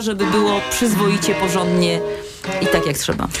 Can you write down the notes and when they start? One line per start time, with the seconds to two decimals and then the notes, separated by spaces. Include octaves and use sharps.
0.20 G2 A3
0.47 B2 C4
0.90 E2
1.22 A#2 D#3 G#3
2.44 C#3 F#3
2.63 E4 G#4 C#5